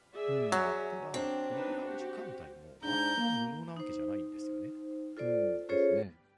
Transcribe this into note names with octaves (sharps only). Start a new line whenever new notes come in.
G#4 D5 E5
F#3 C#4
C4 D4
D4 D#4 B4
F#4 G4
G#2 D4 A#5 G6
A#3
D#4 C5
F4 A4 C5 D5
C#4 F4 G#4 A4 C5 C#5